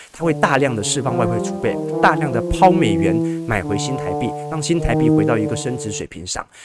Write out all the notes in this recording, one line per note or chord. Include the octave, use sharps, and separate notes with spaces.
D3
C#3
F3
G3
D#3
E3
F3
E3
D3
D#3
D3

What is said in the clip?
它会大量的释放外汇储备，大量的抛美元买回新台币，让新台币回到一个升值水平上。